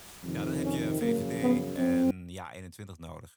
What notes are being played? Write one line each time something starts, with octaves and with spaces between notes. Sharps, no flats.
F2 C3 D#3
C#4
F#2 C#3 F3 A#3
B3
F2 C4